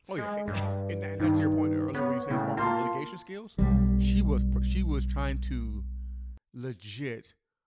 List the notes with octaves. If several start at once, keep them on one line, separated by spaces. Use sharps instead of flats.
G#3
G2
G2 D#3
B3 C#5
A2 C#3
A#3 F4 A5 C6
B1 G3